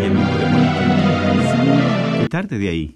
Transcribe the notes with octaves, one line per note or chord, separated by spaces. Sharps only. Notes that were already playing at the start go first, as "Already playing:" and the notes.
Already playing: F#2 D#3 G3 B3
F5 G5
E5 F#5
D#5 F5
C3 E3 A3 D#5 F5
D5 E5